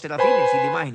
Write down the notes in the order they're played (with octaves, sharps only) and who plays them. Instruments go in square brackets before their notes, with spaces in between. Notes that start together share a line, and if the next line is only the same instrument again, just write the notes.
[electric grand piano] B4 C5 G#5 B5